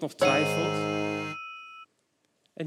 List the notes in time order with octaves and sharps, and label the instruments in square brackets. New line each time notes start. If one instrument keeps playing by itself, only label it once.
[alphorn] G#2 [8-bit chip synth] D#3 D#4 C7 [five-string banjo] C#5 F#5 [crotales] E6 D#7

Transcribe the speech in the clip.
nog twijfelt. En